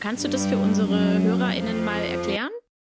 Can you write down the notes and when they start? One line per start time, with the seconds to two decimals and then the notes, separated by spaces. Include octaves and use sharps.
0.16 G2 G3
0.83 F#2 F#3
1.49 F2 F3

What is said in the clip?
Kannst du das für unsere HörerInnen mal erklären?